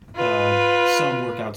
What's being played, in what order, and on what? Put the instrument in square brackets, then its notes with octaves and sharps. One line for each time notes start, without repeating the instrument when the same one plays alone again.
[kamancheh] F4 B4